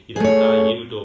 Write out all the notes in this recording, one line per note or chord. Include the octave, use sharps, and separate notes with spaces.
A3 G#4 C#5